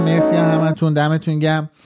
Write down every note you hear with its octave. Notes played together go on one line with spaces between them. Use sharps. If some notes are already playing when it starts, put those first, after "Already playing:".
Already playing: A3 C#4 F#4
D#4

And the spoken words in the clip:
مرسی همتون دمتون گرم